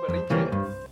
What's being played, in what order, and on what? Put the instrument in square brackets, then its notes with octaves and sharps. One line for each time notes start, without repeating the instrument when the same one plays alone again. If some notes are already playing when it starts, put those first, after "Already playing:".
Already playing: [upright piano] C5
[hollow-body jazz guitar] F2
C#3 E3 G3 A#3
G2